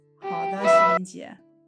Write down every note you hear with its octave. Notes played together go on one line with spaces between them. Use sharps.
G4
B4 E5